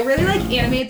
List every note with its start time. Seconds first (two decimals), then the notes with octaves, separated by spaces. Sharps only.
0.17 D#1 F#2 G3
0.37 A1 F3
0.59 D#1 A1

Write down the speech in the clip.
really like animated